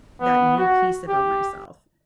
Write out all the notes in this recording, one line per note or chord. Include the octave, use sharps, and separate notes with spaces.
B3
F#4
G4